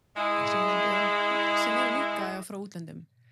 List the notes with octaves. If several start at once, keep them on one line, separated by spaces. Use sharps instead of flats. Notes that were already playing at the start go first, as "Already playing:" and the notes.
G#3 E4